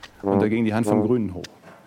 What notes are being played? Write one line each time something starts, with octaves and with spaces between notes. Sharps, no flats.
G2
G#2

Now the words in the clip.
Und da ging die Hand vom Grünen hoch.